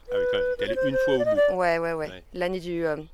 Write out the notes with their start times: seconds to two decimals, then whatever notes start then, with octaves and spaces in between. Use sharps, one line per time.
0.08 B4
0.58 B4
0.67 C#5
0.75 C5
0.92 C5
1.19 D5
1.25 D#5
1.36 D5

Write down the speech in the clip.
Ah oui, quand même. T'es allé une fois au bout. Ouais, ouais, ouais. Ouais. L'année du, euh,